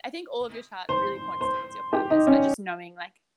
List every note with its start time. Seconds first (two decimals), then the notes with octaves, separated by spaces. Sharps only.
0.89 C5
1.41 C5
1.93 G4
2.10 D#4
2.27 C#4